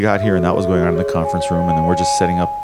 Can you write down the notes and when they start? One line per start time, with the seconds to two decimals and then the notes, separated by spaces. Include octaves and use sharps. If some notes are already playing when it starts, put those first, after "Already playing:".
0.09 E5
0.24 F#4
0.38 A4
0.52 E5
0.67 F#4
0.82 G#4
0.96 C#5
1.11 C#5
1.25 G#5
1.40 C#5
1.54 C#5
1.70 G#5
1.84 C#5
1.98 G#5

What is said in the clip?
got here and that was going on in the conference room, and then we're just setting up